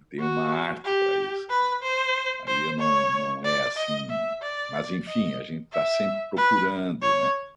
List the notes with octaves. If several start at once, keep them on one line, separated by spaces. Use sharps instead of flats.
F#4
G4
B4
C5
C5
C#5
D5
D#5
E5
D5
D#5
E5
B4
C#5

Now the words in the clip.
que ter uma arte para isso. Né? Aí eu não, não é assim. Mas enfim, a gente está sempre procurando, né?